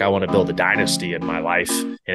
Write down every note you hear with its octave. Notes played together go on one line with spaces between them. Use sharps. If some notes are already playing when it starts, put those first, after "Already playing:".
Already playing: E4 A4
D3 F3 A3 C#4 F4
D3 F3 A3 C#4 F4
A#3 C#4 F4 A#4
A#3 C#4 F4 A#4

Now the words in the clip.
I want to build a dynasty in my life in